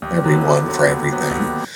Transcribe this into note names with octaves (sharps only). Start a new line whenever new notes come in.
D#2
D3 F#3 B3
D#2
D3 F#3 B3
D#2
D3 F#3 B3
D#2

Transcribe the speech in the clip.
everyone for everything,